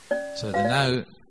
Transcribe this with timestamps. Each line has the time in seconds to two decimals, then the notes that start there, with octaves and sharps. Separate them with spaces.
0.11 C#4 D5
0.53 F#4 B4 F5
0.65 D5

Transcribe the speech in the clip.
So they're now